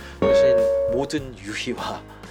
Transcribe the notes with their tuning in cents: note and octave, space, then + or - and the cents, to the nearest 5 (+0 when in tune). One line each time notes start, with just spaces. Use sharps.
A#4 -35 C#5 +0